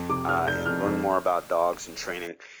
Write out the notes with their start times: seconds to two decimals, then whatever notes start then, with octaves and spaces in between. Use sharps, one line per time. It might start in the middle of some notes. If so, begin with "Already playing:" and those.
Already playing: F2
0.09 C3 D6
0.28 F1 F6
0.47 F1 G6
0.66 F2 F6
0.85 F2